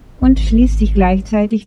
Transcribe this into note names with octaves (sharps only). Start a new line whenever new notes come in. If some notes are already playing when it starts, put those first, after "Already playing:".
G#1